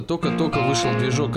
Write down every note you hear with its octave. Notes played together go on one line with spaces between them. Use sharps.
F3 A#3
A#2 F4
G#3 C4
A#2